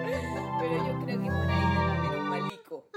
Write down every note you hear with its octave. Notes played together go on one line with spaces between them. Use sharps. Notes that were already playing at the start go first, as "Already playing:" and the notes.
Already playing: C3 E3 A5 C6
E2
G3
C3
E3
C3
G3
F2
F2 A#5 D6
C3
G3
D3
G3